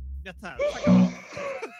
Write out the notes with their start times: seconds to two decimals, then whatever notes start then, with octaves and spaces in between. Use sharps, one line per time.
0.87 F#3 B3